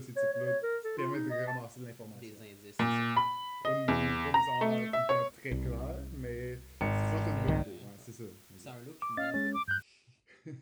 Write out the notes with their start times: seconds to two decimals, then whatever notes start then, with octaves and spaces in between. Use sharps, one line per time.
0.17 C#5
0.33 C#5
0.46 C#5
0.63 A#4
0.84 A4
0.98 F4
1.15 D#4
1.31 D#5
1.48 A5
2.79 A#2
3.17 B5
3.65 D#5
3.88 E2
4.34 A#5
4.61 A3
4.93 E5
5.09 C#5
5.51 C2
6.81 G#1 C#7
7.47 C2 D#3
9.02 D6
9.17 C#4 D#5 F5 A6
9.34 G#3 C#4 A6
9.54 D6
9.68 G2 F#6 G6